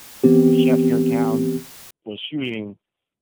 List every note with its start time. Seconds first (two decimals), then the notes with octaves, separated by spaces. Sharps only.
0.24 E3 B3 C4 G4